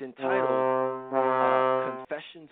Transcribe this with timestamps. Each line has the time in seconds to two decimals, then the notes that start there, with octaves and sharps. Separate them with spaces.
0.21 C3
1.12 C3